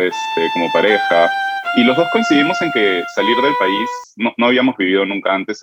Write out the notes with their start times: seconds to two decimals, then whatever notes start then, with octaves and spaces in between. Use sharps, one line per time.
0.11 A5
0.88 G5
1.65 F5
3.20 B4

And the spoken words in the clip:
Este, como pareja. Y los dos coincidimos en que salir del país, no, no habíamos vivido nunca antes